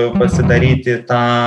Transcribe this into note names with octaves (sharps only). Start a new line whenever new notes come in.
G3
F#3
F2 D3 F3
F#3
E3
D3